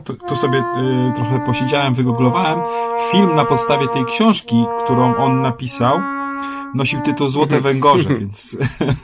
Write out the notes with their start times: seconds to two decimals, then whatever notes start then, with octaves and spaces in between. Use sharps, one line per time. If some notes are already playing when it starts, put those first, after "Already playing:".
0.22 F4
0.83 D4
2.04 A#3
4.46 A#3
5.68 C#4
6.89 D4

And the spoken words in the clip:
Tu, tu sobie y, trochę posiedziałem, wygooglowałem. Film na podstawie tej książki, którą on napisał, nosił tytuł Złote Węgorze, więc,